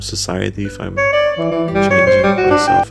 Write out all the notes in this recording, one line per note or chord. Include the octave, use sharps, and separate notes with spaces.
C#5
D5
E3
E3
G3
C#5
C5
G3
F#4
D4
G5